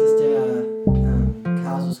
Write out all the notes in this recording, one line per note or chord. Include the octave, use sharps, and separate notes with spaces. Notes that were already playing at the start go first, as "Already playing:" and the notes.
Already playing: A3
C2 C3 G3
F3